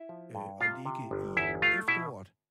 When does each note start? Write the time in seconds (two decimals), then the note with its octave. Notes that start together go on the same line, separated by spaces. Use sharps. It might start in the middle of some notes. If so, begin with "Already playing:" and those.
Already playing: E4 E5
0.09 F3
0.35 G2
0.60 C3 F4 F5
0.85 C3
1.11 G1
1.37 E2 E4 E5
1.62 A3 F4 F5
1.88 B2 E4 E5